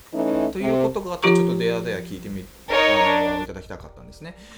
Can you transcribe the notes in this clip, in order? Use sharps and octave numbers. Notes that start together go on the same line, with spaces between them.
E3 A3 C#4 D#4
C3
F3 F4 G4 A#5 C#6
D#4 A#4 C#5 D#5
D4